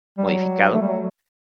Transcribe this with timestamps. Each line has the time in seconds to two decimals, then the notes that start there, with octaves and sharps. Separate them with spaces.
0.18 G3
0.27 F#3
0.73 A3
0.82 G3
0.90 F#3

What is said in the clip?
modificado.